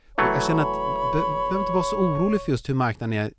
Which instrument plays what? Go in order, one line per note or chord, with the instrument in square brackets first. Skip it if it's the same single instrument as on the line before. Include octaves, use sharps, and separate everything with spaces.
[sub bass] D#1 [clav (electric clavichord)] E3 F#3 A3 [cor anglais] C#5 [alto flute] B5